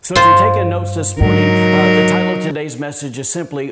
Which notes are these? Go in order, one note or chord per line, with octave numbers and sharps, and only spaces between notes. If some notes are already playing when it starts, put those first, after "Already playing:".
G2 F4 C5
G#2 F#3 D#4 A#4